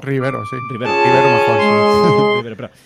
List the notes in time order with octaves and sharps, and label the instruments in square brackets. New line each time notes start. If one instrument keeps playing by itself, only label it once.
[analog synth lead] D6
[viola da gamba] C#4 [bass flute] F4 [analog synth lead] G#4 [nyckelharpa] A5
[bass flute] G#3 [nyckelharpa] C6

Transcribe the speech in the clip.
Rivero, sí. Rivero. Rivero mejor, sí. Sí, Rivero, pero,